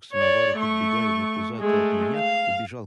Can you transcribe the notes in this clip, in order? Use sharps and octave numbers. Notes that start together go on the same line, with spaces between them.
C#5 D5
A3 C#6
G#3 A3
F5